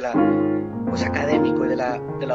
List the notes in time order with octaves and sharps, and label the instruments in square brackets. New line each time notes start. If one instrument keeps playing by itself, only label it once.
[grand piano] G#2 G#3 [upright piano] D#3 C#4 F4
[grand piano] A#2 A#3
F2 F3
F2 F3
C#3
[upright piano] D#3 A#3 F4
[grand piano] C#3
D#3